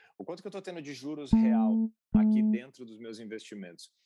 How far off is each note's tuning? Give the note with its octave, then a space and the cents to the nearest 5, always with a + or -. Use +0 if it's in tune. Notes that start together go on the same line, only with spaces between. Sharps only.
A3 +25
A3 -35